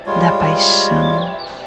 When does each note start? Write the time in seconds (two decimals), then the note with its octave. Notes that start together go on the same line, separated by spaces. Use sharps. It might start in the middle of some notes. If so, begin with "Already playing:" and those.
0.06 G3 G#3 F4 C#5